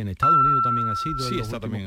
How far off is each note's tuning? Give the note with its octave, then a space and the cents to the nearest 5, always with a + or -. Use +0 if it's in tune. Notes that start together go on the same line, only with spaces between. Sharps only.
E6 +30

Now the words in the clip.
en Estados Unidos también ha sido en los últimos